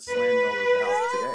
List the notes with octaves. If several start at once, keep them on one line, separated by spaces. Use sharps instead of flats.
B4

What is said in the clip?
slamming all over the house today.